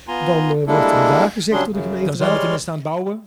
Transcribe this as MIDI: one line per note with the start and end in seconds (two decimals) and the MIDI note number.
0.08 0.52 59
0.08 0.52 65
0.08 0.52 80
0.08 0.52 82
0.08 0.52 84
0.67 1.25 55
0.67 1.25 56
0.67 1.25 58
0.67 1.25 62
0.67 1.25 64
0.67 1.25 69
1.52 1.64 49
1.52 1.64 54
1.52 1.64 55
1.52 1.64 62
1.52 1.64 68
1.52 1.64 84
1.72 2.10 42
1.72 2.10 49
2.21 2.56 55
2.21 2.56 56
2.21 2.56 73
2.21 2.56 74
2.21 2.56 84
2.21 2.56 89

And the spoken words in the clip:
Dan uh, wordt er ja gezegd door de gemeente. Dan zijn we tenminste aan het bouwen.